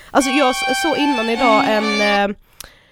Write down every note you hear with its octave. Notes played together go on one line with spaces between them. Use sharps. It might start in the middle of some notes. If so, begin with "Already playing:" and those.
G5 C#6
G5
A5
C#4 F#5
D5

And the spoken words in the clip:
Alltså jag såg innan idag en eh,